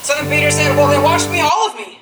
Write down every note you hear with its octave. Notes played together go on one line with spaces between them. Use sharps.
G2 D3